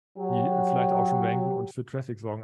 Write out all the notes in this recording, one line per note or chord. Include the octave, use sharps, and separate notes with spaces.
F#3 G4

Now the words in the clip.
die vielleicht auch schon ranken und für Traffic sorgen.